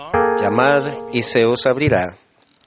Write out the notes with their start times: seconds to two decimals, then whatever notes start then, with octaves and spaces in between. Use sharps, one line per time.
0.14 A#3 G#4 A4 G5